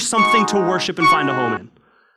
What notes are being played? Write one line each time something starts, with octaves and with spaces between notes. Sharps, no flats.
G#3 D#4 F#4 C#6
G#3 D#4 F#4 C#6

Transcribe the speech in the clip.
something to worship and find a home in.